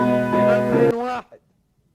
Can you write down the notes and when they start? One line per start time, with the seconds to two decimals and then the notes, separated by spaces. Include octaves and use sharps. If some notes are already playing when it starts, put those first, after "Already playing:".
Already playing: B2 G#3 B3 B4
0.32 B2 G#3 B3
0.72 C#3 F3 A#3